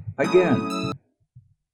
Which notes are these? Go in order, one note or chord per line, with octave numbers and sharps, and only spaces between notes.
F#3 A3 C#4 E4 D#6
E6